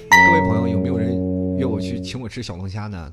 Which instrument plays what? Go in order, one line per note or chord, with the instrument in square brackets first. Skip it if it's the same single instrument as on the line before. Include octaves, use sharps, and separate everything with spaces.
[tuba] F#2 [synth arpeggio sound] A#5 B6